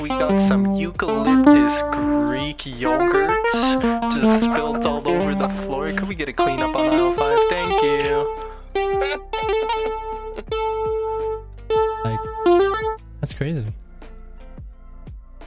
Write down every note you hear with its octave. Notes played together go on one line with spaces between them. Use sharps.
C4
G3
A3
C4
D4
D#4
F4
G4
A4
A#4
A#3
C4
A#3
A#3
A3
A#3
F3
G3
F4
D#4
D#4
D#4
F4
A4
A#4
A4
A#4
A4
G4
A4
G4
A4
G4
A4
A#4
A4
A4
A4
F4
G4
A4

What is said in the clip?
We got some eucalyptus Greek yogurt just spilled all over the floor. Could we get a cleanup on aisle five? Thank you. like, that's crazy.